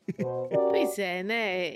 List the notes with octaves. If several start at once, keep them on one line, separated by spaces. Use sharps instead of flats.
B2 C5
C#4 F#4 G4 A#4 D5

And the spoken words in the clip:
Pois é, né?